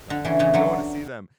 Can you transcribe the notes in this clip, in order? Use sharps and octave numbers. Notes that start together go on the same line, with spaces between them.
D3
C#3 E3
C#3 E3
D3 F#3